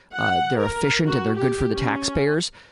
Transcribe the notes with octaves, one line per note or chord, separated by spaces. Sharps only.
F#5
A#4
F#4
G4
C#4